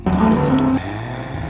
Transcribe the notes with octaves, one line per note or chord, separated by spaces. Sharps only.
E2 F#3
A3
D3 B3
C4